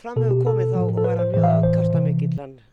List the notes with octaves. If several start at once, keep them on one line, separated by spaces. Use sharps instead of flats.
B2 A4
G4
A4
A2 F3
A4
B4
C5
A2 E3 C5
F5
E5
C5
C3 E3